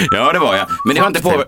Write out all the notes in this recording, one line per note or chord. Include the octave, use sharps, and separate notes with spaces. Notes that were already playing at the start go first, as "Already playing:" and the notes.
E6
D6
C#6
D6
E6
C#6
D6
C#6